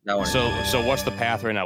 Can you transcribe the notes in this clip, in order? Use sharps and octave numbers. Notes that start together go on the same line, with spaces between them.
D#1 C2 G2 C4 D5 A5 G#6 D#7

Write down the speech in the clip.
So, so what's the path right now?